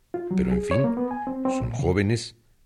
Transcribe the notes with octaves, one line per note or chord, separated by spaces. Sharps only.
F4
F#3
G#4
C#5
A#3
B3
G#5
C4
C4
A#2
C#3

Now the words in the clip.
Pero en fin, son jóvenes